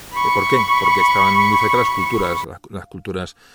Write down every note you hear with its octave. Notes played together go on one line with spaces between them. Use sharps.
B5 C#6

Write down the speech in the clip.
Eh, ¿Por qué? Porque estaban muy cerca las culturas, las, culturas,